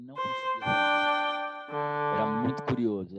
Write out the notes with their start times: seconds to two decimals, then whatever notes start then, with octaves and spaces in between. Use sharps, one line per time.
0.17 C5
0.63 D4 G5
1.70 D3